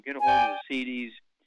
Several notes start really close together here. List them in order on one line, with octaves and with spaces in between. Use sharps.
G#5 G5 D5